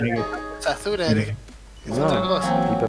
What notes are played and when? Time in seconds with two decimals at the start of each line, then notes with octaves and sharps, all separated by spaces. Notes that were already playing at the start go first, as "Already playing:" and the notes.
0.16 D#4 G#4 C#5
1.92 D2 F#3
2.41 E3 A#3 C4